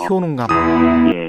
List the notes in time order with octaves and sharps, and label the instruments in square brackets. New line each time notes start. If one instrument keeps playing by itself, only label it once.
[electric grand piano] E2 D#6 [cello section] B3 E4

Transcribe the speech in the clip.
효능감. 예.